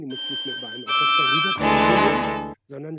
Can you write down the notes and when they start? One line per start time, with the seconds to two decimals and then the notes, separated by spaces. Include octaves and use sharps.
0.11 G6
0.88 D6 E6 G6
1.58 D2 E3 G#3 D4 A4